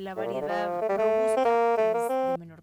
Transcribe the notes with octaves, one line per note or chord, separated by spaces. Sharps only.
A2
A#2
C3
D3
F3
A3
G3
A3
C4
A#3
A3
A#3
C4